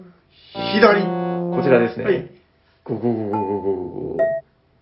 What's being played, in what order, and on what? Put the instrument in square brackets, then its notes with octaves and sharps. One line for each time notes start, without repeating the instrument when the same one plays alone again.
[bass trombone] A#1 [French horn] G3
[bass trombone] F3 [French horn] F#3
[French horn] F#3
[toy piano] A5
E5